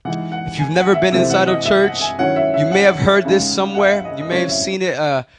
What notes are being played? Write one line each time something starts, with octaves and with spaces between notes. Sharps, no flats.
E3 G#3 D#4 F#5
F#5
G#5
F#5
E5
C3 E3 A3 C4 E4 E5
F#5
D#5
E5
F#5
G#5
D#3 F#3 C#4 E4 F#5
E5
E5
F#5
C#3 G#3 D#4
F#5
E5
D#5
D#5
C#3 F#3 C4 E4 C#5
E5